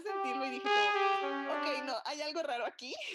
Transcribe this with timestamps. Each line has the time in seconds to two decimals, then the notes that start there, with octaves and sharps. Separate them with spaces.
0.09 G4
0.66 G#4
0.95 G4
1.23 C#4
1.52 D4